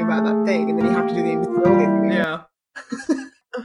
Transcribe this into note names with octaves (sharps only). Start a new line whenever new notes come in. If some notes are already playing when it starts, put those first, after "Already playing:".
Already playing: A3
G#4
G4
A#3 G4
G4
F4
G3
E4